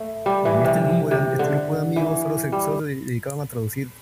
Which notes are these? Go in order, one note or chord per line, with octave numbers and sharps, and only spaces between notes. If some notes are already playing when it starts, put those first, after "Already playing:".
Already playing: A3
G3
E3
C3
C3
D3
E3
G3